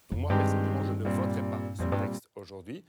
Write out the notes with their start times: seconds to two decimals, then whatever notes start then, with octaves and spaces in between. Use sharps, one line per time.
0.12 F2
0.29 G2 D#3 G#3 C4 G4
1.05 A#2 G3 C4
1.79 F2 A#2 G3 C4
1.92 G2